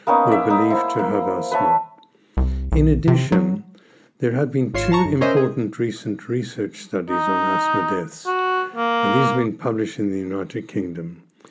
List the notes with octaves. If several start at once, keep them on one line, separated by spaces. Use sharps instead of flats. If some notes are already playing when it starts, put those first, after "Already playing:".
A#3 B3 C#4 D#4
D5 E5
D#4
E4 C5
A#3
B4 C#5 E5 A5
C2
B1
C3
F#3
G#1 F4 C#5 C7 E7
A5 A#5 C#6
F#2
C#4 A#4 C5 D#5 E5
G#4
D#4
F#4
A#3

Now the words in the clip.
were believed to have asthma. In addition, there have been two important recent research studies on asthma deaths. Now, these have been published in the United Kingdom.